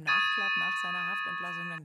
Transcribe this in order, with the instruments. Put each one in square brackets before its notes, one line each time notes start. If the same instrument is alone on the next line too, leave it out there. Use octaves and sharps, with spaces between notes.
[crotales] C#6 D#6 G#6 A6 D#7